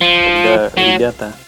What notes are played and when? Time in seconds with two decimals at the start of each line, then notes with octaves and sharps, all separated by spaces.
0.01 F3
0.77 F#3